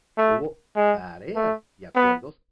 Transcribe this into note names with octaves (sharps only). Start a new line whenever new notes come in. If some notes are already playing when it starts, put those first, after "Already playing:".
A3
G#3
A3
B3